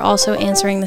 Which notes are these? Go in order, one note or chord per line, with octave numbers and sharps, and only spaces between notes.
C5
C5
D5
G4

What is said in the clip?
also answering the